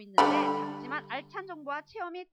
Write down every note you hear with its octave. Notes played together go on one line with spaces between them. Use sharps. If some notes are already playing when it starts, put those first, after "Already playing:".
D3 G3 B5